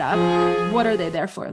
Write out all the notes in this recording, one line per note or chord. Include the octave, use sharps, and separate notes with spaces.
F3 G#4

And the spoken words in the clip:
up, what are they there for?